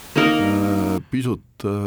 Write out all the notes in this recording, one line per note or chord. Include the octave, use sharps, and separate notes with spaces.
A#3 D#4 A#4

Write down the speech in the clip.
äh, pisut